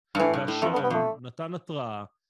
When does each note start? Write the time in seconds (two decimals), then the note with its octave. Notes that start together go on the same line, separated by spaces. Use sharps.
0.15 G2
0.19 A2 E3
0.33 G2
0.48 A2
0.62 F2 A3
0.73 B3
0.76 G2
0.83 B3
0.90 F2 A3